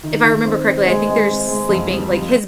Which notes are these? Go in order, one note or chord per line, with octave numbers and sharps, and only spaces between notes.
D#3
D#3
C4
C4
G#3
G#3
C4
G#3
F2
G3
G3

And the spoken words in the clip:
if I remember correctly, I think they're sleeping. Like his